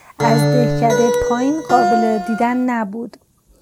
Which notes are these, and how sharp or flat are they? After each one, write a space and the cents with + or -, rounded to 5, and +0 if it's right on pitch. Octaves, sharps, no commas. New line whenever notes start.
D3 -15
B4 -25
F4 +25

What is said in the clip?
از دهکده پایین قابل دیدن نبود.